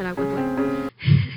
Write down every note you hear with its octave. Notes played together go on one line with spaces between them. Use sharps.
C#3
C4
C#3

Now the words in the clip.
al agua, bueno.